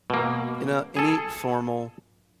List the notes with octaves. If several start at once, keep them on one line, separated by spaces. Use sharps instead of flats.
B2 A#3
G#4 A4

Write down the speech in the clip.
in a, any formal